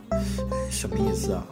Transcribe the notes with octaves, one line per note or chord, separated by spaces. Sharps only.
C2 B2 G3 E5
C5
C5
C2 C3 F#3 A3 A4
G4
A4
G4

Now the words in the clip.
什么意思啊？